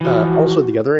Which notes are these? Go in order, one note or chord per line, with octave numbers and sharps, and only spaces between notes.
E3 F3 F#4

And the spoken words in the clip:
uh, also the other